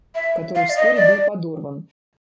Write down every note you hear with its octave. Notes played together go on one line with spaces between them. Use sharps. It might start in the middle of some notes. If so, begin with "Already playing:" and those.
E5
F5
D5
D#5
D5